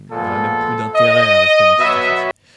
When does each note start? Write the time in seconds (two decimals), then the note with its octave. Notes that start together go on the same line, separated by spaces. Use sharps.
0.11 A#2 F3 G#3 B3 A4
0.96 D#5
1.79 B2 F#3 B3 E5